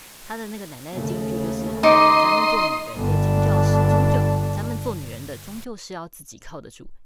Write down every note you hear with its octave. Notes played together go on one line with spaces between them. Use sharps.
D#2 C#3 A3
D#4 D#5 C6 D6
G1 D4